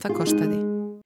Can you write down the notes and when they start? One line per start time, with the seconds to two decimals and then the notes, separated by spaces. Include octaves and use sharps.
0.09 F4 G#4
0.27 G#3 D#4
0.44 G#3